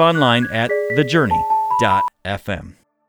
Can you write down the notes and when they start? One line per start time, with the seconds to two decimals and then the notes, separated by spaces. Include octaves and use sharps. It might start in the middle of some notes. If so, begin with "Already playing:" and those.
Already playing: D6
0.15 F#6
0.42 G#6
0.69 G#4 D5 B6
0.90 B6
1.31 A5
1.50 A5
1.71 B5
1.91 B5